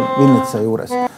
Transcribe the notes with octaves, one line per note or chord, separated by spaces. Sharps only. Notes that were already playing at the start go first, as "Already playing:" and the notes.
Already playing: C4
B3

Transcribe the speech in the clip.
Vinnitsa juures,